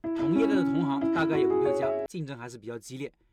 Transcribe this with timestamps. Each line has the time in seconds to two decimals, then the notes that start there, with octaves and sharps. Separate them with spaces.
0.04 E4
0.19 E4
0.35 C#4
0.52 C#4
1.01 E4
1.17 E4
1.33 F#4
1.50 G#4
1.65 C#5
1.82 E5